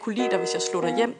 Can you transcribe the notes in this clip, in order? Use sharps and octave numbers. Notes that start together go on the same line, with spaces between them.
F#4 A#4 D#5 F#5
B3 F4 B4 F5 G#5